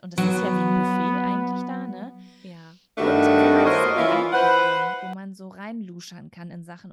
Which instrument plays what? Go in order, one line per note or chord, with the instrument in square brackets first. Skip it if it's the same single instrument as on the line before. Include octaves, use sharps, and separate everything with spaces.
[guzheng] F#3 [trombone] B3
[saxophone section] G2 D#3 G3 A3 D4 F#4
E4 A#4 C5 C#5 D#5
E3 C#4 E4 F4
B4 C5 F#5